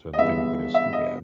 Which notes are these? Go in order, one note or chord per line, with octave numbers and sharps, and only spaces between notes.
D#5
G1 G2 E3 G#3 B3 E5
E5
D#5